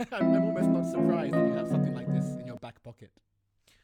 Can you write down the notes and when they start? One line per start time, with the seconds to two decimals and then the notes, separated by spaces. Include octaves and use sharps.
0.20 F3 G#3 C4 E4 E5
0.58 F3 G#3 C4 E4
0.95 E3 A3 C#4 F4
1.32 E3 A3 C#4 F4 D#5
1.70 D3 F#3 B3
2.07 D3 F#3 B3